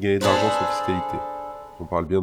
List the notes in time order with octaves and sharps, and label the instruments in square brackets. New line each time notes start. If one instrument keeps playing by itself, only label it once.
[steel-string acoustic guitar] D4 G#4 A4 B4 C5